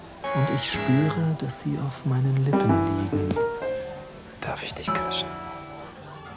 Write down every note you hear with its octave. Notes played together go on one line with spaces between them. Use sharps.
C4 A#4 B4 C#5 G#5
G#2 E3 C#4 G#4 E5
G3
E3
D3
A#4
C5
F2 E4 F#4 C#5 D5 G#5 E6
F#5